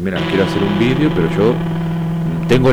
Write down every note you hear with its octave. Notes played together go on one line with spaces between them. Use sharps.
E3 F#3